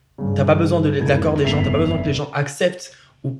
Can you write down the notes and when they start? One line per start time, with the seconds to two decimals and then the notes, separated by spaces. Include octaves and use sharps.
0.18 G2 C#3
0.99 F2 G#2 A#3 E4 A4 G#6
1.43 G1 F2 E5 B6 C7 F7